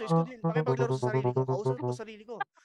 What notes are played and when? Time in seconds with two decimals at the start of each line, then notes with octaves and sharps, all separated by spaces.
0.10 E3
0.44 E3
0.55 D#3
0.67 C3
0.78 C3
0.89 C3
1.02 B2
1.13 C3
1.24 B2
1.36 C3
1.48 C3
1.65 C3
1.82 B2